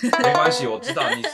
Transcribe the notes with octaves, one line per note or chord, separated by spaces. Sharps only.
E4
B3
F4
B3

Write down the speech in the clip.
没关系，我知道你